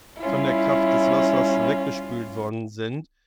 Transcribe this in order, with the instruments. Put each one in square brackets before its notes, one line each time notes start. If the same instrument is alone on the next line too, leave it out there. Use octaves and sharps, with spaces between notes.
[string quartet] G3 C#4 F4 [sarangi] E4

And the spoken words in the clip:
von der Kraft des Wassers weggespült worden sind.